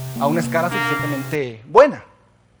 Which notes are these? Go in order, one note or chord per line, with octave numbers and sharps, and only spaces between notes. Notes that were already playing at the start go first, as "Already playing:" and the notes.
Already playing: C3
A#3
C3
A#3 D4
C3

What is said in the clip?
a una escala suficientemente buena.